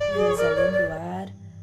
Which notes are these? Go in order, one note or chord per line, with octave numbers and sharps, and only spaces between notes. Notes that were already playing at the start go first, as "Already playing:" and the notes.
Already playing: D5
G#4
A#4 D5
C#5
D5